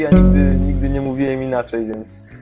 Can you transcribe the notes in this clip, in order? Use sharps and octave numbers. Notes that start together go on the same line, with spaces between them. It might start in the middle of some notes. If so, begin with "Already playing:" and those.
F#1 F#3